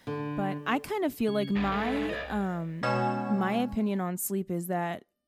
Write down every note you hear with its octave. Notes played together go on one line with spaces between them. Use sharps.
D3
C#3 C#4
B1 G2 D3
G#2 A3
C#5 D#5
B2 G#3 C#4 E7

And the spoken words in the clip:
But I kind of feel like my um my opinion on sleep is that,